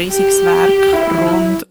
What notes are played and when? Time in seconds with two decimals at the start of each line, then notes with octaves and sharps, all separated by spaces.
0.12 G4
0.93 E4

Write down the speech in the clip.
riesiges Werk rund